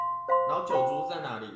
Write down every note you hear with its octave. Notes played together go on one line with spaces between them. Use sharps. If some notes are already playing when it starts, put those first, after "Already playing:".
Already playing: F5 C6
C5 F5 C6
F4 C5 G5